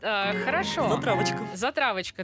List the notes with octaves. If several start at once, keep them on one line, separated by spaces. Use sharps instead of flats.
A#2 F#3 C#4 F#4
G#4
A#4
F2 D#3 G#3 C5
A#4
D#4
D#2 C#3 F#3 F4
C3 F#3 C4 F4 G#4